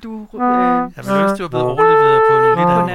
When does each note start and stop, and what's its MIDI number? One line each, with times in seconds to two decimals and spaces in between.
0.37 0.82 59
1.02 1.31 55
1.49 1.70 47
1.77 2.52 69
2.56 2.84 53